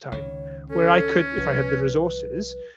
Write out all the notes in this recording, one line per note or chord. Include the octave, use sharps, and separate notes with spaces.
C#2 D#3 C#5
C#4 A4
C2 F3 B4